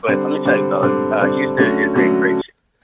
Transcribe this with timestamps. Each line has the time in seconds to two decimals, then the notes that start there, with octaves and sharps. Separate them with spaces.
0.08 D3 G3 C4
0.45 D3 G3 C4
0.83 D3 G3 C4
1.20 D3 G3 C4
1.58 D3 F#3 A3 C#4 F#4
1.95 D3 F#3 A3 C#4 F#4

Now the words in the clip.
But let me tell you, fellas, uh, Houston is a great city.